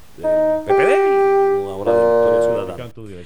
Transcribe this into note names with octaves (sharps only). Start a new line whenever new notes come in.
D#4
G4
A#2